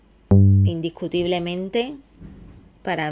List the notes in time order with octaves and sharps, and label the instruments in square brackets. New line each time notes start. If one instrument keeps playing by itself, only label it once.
[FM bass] G2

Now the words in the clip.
indiscutiblemente para